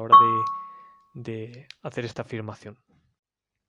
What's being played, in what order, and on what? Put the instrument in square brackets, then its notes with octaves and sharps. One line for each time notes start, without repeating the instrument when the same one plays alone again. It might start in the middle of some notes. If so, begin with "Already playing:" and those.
[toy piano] C#6 E6